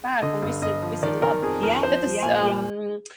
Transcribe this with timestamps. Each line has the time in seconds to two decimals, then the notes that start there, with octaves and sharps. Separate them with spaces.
0.22 D3 D#5
0.42 G2
0.62 G2 D#5
0.82 F3
1.03 D#3 D5
1.22 D#3 A#4
1.42 F2 G#4
1.63 F2 A#4
1.83 F3 C5
2.03 F3
2.23 A#2 G#5
2.43 A#2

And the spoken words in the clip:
pērku, un viss ir, viss ir labi. Jā, tad tas, jā, jā. Um,